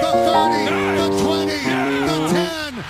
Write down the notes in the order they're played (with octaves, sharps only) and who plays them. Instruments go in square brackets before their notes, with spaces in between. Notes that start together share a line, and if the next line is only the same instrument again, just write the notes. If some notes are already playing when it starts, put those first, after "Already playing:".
Already playing: [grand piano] C#5 D#5 F5
[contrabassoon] A#2 [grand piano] C#5 F5
[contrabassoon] G#2 [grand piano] G5 A#5
[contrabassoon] A#2
G#2
G2
C3
C#3
D#3
F3